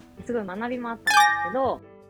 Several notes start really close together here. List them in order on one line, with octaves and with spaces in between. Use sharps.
A6 G#5 G6 D6 A#6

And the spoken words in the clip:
すごい学びもあったんですけど、